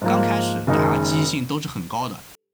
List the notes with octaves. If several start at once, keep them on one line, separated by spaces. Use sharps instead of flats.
G#2 F3 A#3
F#1 F#2 D#3 G#3 D#4